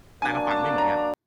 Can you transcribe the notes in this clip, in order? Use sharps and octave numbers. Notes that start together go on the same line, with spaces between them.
F#3 A#3 D4 G#5
A5
A#5